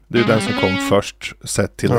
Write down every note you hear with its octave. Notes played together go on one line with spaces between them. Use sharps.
G#3
C#3
G3
B3
C#4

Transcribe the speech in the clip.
Det är ju den som kom först, sett till ja.